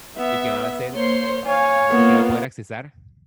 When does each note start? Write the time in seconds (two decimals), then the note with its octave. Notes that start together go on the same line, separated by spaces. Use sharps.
0.17 B3 E5
0.95 A#3 C5 C#5 C6
1.46 C#5 F5 G#5
1.90 A#3 B3 F4